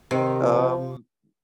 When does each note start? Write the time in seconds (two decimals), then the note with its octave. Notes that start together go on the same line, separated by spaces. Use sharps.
0.11 C3 D#3
0.43 F3